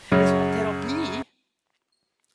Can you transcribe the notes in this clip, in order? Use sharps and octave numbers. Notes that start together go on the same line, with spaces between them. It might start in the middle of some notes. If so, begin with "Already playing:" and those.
F#2 C#3 F#3 C#4